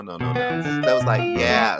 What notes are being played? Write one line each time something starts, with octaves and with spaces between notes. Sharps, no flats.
B2
B3
E3
D3
D#5
B2
F4
F2
A3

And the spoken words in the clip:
no, no, no. So it was like, Yeah.